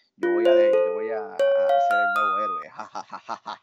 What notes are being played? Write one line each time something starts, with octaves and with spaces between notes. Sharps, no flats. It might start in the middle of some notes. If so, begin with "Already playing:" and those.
F4
C5
A4
C#5
F5
F6
D#6